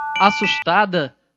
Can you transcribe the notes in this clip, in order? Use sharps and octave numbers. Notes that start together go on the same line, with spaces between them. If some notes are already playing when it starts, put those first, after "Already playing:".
Already playing: A5 D6 F#6
D7 F#7
B6 E7